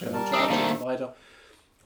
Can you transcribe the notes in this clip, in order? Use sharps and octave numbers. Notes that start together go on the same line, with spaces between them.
G3 A#4 A5
D4 D#4 D#6 E6
D#3 A3 A#3 D4 C5